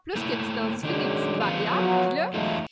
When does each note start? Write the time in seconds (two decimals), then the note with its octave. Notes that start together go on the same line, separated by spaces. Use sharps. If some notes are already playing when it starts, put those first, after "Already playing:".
0.15 A3 A#3 E4
0.83 F#2 D#3 G#3 D4
1.41 F3 B3 F4
1.72 F#3
2.34 E2 F#3 G#3 A3 D#4 F4